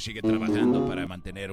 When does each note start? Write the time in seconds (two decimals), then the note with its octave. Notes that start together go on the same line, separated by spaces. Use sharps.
0.23 A2
0.48 G#2
0.60 B2
0.72 C#3